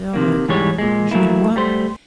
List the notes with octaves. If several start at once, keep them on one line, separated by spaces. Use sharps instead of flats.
C3 D#3 A#3
G#2 E3 G3 G#3 G4 C#5
A#2 G#3
F#3 A3 A#3 E4
G3 A3 C5